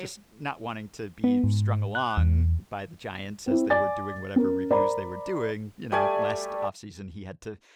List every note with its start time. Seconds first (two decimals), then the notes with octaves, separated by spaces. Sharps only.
1.24 B3
1.44 G#2
1.95 F#6
2.17 E2
3.46 C4 E4
3.70 D5 G#5 D6 A6
4.36 C#4 A#4
4.70 A#4 C5 D5 A#5 B5
5.92 G3 A3 D5 G#5